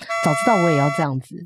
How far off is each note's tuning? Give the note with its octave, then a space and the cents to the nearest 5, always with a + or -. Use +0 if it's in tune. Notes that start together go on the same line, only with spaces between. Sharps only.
E5 +35 C#6 +40